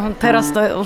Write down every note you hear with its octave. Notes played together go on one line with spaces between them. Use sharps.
D3